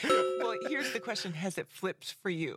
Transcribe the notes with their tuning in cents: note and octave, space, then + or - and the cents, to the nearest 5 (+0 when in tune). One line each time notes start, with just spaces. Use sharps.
F#4 +10 C5 +0 E6 +0